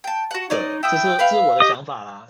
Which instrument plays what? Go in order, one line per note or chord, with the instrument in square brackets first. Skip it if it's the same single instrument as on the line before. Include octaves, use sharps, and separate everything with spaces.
[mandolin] G5 A5
F#4 F#5
[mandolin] C#4 D5 D#5 [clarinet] D#4
[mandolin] E4 E5 D#6 [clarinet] G5
[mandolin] B4 E5 F5
[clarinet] G4 [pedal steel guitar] D#5 D#6